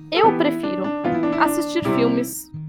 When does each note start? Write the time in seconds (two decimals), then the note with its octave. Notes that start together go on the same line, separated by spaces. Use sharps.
0.16 A4
0.23 E3 B3 G4
0.44 E4
0.63 D4
0.84 D4
1.04 E3 B3 F4
1.14 E4
1.23 D4
1.32 E4
1.44 D4
1.85 C3 G3 C4 E4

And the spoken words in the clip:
Eu prefiro assistir filmes